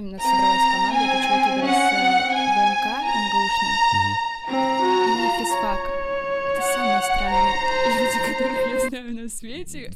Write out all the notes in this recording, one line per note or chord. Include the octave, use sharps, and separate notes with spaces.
C4 A#5
C4 G#5
C#4 F#5
C4
C4 G#5
A#5
C4 A#5
F#4
F4
C#5
F#5
C5 A#5
C5
C5